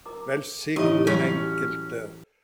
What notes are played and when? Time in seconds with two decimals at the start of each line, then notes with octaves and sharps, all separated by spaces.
0.06 A#4 A#5 D6
0.76 A1 A2 D#4 G4 D#5 C#6
1.07 A1 F#3 G3 C#4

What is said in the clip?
Velsign den enkelte,